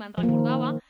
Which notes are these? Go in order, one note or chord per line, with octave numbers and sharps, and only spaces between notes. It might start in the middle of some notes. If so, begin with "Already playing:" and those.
F3
A#3
D#3